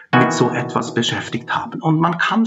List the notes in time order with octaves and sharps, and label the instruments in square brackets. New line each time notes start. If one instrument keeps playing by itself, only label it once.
[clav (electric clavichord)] B2 D#3 E3 F#4 G#5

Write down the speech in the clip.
mit so etwas beschäftigt haben. Und man kann